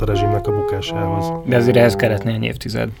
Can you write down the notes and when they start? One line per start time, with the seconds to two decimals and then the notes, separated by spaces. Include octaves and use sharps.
0.13 F4
0.45 G#4
0.87 E3
1.49 G2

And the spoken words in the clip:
a rezsimnek a bukásához. De azért ehhez kellett néhány évtized.